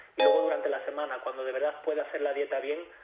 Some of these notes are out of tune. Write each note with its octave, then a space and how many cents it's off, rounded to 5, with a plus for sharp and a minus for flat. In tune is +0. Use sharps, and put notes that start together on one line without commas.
C5 +0 D#5 +0 G#5 +0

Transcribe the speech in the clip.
y luego durante la semana, cuando de verdad puede hacer la dieta bien,